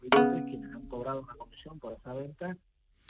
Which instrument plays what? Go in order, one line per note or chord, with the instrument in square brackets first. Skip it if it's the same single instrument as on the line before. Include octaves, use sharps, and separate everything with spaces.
[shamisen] C#3 B3